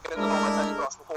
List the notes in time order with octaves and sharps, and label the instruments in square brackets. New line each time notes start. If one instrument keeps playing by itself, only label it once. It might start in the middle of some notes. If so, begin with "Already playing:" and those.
[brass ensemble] G#3 A3 D4 E4 A#4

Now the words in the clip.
querendo ou não, vai estar ali próximo,